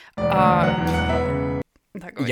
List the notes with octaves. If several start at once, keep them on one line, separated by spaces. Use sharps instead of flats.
E1 D5
D2
E1
F#3 F#5
E2
E1 F#5
B3 E5
C#3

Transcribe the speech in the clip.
А, говори.